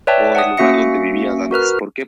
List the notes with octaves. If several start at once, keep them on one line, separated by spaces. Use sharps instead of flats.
B4 C#5 D5 E5 G5 A5
F#5 A5 D#6
A#3 C#4 F#4 E5 A#6 C#7
F#4 A#4 B4 F6